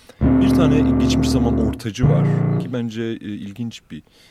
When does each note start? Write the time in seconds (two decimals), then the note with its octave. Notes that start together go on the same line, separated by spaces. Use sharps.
0.21 D2 A#2 B3 C4
2.03 A#2 D3 F3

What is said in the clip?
bir tane geçmiş zaman ortacı var ki bence e, ilginç bir